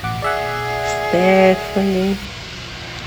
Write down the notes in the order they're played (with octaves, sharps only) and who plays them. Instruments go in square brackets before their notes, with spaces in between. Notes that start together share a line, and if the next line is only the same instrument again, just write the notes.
[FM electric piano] A1 F#5 D6
[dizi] G#4 [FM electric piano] D5 E5 F#5